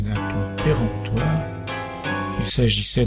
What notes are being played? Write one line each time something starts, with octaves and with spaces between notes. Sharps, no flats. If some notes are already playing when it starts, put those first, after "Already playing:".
E2 G2 B4
G#2 C3 G#3 B3
F2 E3
F2 C4 G#4 E5 G5 B5
G2 F#3 C4 B4 C#5 G#5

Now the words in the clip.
d'un ton péremptoire qu'il s'agissait